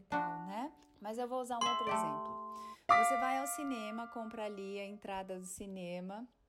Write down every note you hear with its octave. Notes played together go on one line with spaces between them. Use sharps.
D4 F#4
G#4 E5 C6
A3 G4 D5
F5 D6 B6